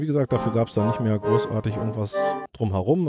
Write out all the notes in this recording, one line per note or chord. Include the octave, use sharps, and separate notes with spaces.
D2 C3 F3 C4
F3 G#3 D#4
D3 G#3 D#4 G#4 C5
D2 D3 F3 G#3 C4
D3 G3 C4 G4 D5